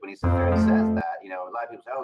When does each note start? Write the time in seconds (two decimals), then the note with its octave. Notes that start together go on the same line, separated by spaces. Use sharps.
0.24 F2 C4
0.52 F3 A3